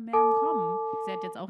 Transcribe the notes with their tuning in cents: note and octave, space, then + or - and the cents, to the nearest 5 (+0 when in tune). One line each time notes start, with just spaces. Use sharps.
A4 +35 A5 -40 D6 +0